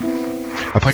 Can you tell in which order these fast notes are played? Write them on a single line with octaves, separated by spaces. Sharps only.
B3 E4 C4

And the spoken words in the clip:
Après,